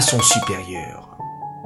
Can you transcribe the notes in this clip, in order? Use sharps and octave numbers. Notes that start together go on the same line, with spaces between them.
D5
C#6
F5
C#6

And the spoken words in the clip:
son supérieur.